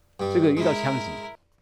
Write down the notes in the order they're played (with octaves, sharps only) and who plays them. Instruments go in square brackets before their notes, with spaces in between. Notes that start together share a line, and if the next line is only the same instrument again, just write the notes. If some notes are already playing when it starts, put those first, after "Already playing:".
[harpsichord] G2 G3
[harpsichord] G#3 [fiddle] E4 A#4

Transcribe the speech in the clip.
这个遇到枪击。